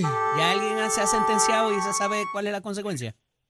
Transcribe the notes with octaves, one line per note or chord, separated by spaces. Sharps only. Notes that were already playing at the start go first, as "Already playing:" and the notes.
G4 A4
C#6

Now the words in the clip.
¿Ya alguien se ha sentenciado y se sabe cuál es la consecuencia?